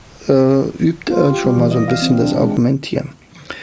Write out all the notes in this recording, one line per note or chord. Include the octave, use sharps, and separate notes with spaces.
F4
G4
G3
E3
D#5
F5
C4
D4
G#3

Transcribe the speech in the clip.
äh, übt äh, schon mal so ein bisschen das Argumentieren.